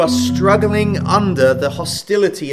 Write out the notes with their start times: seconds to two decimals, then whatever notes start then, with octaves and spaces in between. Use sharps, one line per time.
0.05 F#2 B3
0.29 C#3 F3
0.52 F#2
0.75 C#3 F3
0.99 A#2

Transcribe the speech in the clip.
are struggling under the hostility